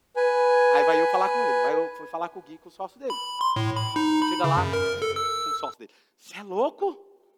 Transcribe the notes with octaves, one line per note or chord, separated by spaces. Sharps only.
B4 G#5
B5
C6
A2
B5
D#4
B5
C#3
F#2
A#4
A4
E6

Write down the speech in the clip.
Aí vai eu falar com ele, vai eu fui falar com o Gui, com o sócio dele. Chega lá, o sócio dele, você é louco?